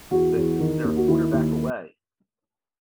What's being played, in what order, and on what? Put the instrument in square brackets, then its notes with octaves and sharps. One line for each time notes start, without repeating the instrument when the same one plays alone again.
[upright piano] E2 F#4
E2
D#3
D#2
F#4
D#3 E4
D#2